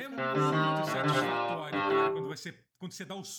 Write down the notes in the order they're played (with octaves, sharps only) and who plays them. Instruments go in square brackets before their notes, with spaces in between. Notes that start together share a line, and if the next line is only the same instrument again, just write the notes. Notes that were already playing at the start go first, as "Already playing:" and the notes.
[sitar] C3
D3
D#3
A2
C3
D3
C3
A#2
G2
A2